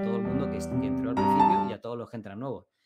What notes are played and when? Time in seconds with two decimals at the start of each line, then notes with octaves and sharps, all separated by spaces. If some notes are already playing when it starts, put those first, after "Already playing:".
Already playing: G3
0.25 E2
0.71 C3
1.17 G2 A#5
1.39 A5